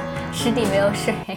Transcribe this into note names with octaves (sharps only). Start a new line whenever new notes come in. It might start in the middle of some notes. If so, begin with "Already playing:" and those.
Already playing: E2 C#5
E2
C#3 A4
E3 B4
A4
E2 F#4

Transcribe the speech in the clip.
池底没有水。